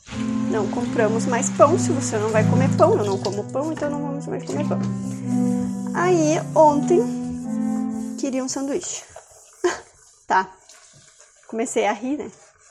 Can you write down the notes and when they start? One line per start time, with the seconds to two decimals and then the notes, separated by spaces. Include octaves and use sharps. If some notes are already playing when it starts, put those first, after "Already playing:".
0.10 B2 A3 C4
0.83 B2 G3 C4
1.56 A2 F3 B3
2.29 A2 E3 G3 B3
3.02 B2 B3
3.75 E3 B3
4.48 B2 G3 C4
5.21 B2 G3 B3
5.94 D3 F3 C4
6.67 E3 B3
7.40 A3 C4